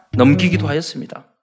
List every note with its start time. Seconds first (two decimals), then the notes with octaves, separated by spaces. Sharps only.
0.13 G#2
0.33 F#3
0.53 G#2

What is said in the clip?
넘기기도 하였습니다.